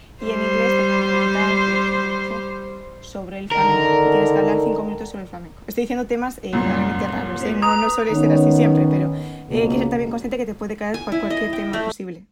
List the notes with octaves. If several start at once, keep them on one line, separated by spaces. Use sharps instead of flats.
G3 C5
D3 D#3 A#4
C2 F#2 A#2
B4 A#5 D#6
D#3 B3 C#4
C#2 B2 A#3
G#5
E4
D#5
G5
A3